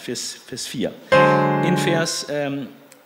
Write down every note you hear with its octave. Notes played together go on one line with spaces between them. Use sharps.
D3 F#3 G#3 C5